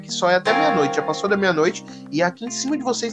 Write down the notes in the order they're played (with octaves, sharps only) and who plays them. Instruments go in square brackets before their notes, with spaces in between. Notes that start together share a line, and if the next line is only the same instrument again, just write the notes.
[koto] C4 C#4 F4 A#4 G#5